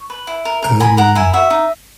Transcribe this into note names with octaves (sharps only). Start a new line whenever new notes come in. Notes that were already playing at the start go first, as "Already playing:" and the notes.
Already playing: C#6
B4
E4
A#4
A#4
A#4 G#5 B5
A#4 F#5 A#5
E4 E5 G#5
F#4 E5
D#4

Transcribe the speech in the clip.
ähm,